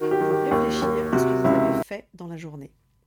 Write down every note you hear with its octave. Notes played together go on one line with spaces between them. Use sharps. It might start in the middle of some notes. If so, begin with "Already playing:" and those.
Already playing: D#3 F#4
G4
D#3
G4
D#2
D#2
C3 F#4
C#2 E4